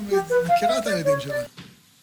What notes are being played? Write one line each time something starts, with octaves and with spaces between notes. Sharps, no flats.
G4
B4
F5
F5
E5
D5
C#5
D5